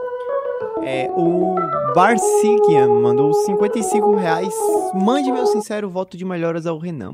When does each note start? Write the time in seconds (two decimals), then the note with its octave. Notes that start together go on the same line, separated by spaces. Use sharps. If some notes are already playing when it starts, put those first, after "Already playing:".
Already playing: B4
0.29 C#5
0.45 B4
0.60 A4
0.77 E4
0.92 F#4
1.09 F#4
1.26 E4
1.41 F#4
1.57 E5
1.73 D5
1.88 B4
2.00 A4
2.10 F#4
2.22 G#4
3.49 G#4
3.60 B4
3.70 A4
3.80 F#4
3.92 G#4
4.02 G#4
4.13 A4
4.29 A4
4.45 A4
4.60 G#4
4.69 E4
4.77 F#4
5.27 B4
5.33 A4
5.40 G#4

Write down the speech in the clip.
É, o Barsigian mandou 55 reais. Mande meu sincero voto de melhoras ao Renan.